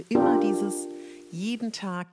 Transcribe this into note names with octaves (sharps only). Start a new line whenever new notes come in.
D4 F4 G4 A#4